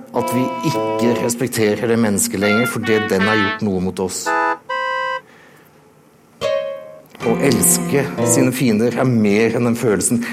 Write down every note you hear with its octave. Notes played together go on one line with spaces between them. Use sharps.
F3 E4
A2
F5
F#4
A3
E4 G#4 B4 A5
C5 B5
C5 C#5 D#5
D#2 F3 B3 G4
A#2 E3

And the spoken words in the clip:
at vi ikke respekterer det mennesket lenger fordi den har gjort noe mot oss. Å elske sine fiender er mer enn den følelsen.